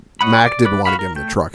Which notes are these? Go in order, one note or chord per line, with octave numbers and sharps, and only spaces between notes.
C#5 D#5 F#5 B5
D5
B4 D5
F#4 F5 B5
A#4
A3 G5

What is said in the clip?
Mack didn't want to give him the truck.